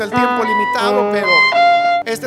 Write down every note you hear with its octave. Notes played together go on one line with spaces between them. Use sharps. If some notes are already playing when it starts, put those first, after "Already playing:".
B3
B5
G#3
C6
F5